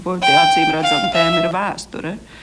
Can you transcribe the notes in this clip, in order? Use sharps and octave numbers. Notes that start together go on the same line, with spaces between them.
G5
F5
E5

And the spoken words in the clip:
acīm redzama tēma ir vēsture.